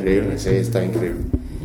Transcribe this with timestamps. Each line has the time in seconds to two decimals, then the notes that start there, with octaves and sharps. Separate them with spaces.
0.07 G#1 D4
0.48 A#2 C#4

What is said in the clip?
Increíble, sí, está increíble.